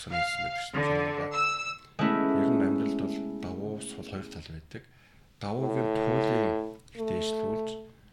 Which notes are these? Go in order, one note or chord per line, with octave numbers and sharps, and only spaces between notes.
F5
D3
E6
G#3 A3 B3 C#4 E4
A2
A3